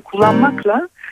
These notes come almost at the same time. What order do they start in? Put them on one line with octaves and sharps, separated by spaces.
D#3 G3 C4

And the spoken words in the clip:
kullanmakla